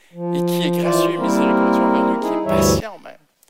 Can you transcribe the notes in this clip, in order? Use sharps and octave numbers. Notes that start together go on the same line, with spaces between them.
F3
E3 F4 C5 D5
G3 A#3 C4 E4 A#4
D#4 E4 G#4
D2 G2 E3 G3 C#5 E5